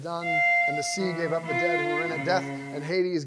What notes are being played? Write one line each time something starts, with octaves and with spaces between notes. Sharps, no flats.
F5
E3
F4
C#3